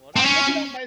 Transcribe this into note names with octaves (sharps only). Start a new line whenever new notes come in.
C4
C#4